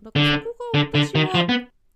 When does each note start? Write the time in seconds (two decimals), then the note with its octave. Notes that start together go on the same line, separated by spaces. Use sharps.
0.16 D3
0.74 D3
0.95 D3
1.15 D#3
1.35 F3
1.49 B3